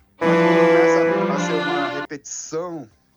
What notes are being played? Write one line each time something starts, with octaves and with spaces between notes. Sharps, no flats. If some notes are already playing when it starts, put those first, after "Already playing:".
E3 F3 D4 B4
F3 G3
D4 F4